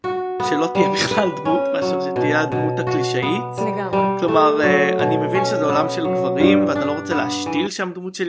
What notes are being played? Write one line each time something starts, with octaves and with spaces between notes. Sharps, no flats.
F#4
B3
G3
B4
C#4
F#3
B2
B2
F#4
B3
G3
G3
A3
F#3
B2
C#4
B3
F#3
G2
D4
B3
E3